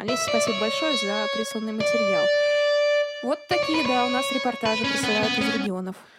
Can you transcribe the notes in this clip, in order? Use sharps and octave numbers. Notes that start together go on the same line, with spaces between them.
E5
D5
C#5
D5
D5
C#5
B4
C#5
B4
C#4
B3
B3
C#4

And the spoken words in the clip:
Олеся, спасибо большое за присланный материал. Вот такие, да, у нас репортажи присылают из регионов.